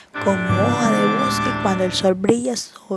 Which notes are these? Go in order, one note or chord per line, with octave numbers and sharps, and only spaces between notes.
F#2 A2 C3 D4
G#2 C#3 E3 F3 B3 D6
G#3
A1 D2